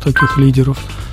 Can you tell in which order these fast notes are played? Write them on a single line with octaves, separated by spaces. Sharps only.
G6 C6 E6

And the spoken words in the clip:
таких лидеров